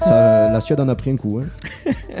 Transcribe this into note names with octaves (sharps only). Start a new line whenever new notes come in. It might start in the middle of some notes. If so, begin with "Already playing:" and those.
E4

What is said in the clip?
Ça, euh, la Suède en a pris un coup. Hein.